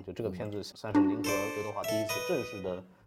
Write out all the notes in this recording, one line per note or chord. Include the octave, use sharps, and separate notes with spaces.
D4 F#4
A4 C5 D5
A4 E5
B4 D#5